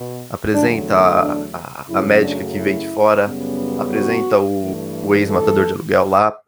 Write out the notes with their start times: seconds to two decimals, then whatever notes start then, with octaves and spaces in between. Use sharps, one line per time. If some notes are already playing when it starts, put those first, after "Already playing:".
Already playing: B2
0.51 E2 D3 F#3 A3 D4
1.20 D4
1.89 F#2 C#3 F#3 A3 E4
2.23 D4
2.57 E4
3.25 F#2 C#3 G3 B3
3.93 F#4
4.61 G2 E3 A3
5.29 A4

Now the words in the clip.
apresenta a, a, a médica que vem de fora, apresenta o, o ex-matador de aluguel lá.